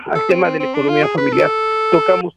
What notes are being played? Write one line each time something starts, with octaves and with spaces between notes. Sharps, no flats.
A4
C4
C4
C4
D4
F4
G#4
B4
A4